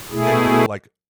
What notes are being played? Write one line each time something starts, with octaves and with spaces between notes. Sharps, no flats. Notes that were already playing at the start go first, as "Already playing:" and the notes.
B2 A3 E4 G#4